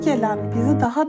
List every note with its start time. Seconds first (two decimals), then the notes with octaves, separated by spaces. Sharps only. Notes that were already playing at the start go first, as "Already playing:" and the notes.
Already playing: D#3 G#3 D#5
0.13 G#3
0.34 G#2
0.53 G#2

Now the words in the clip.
gelen, bizi daha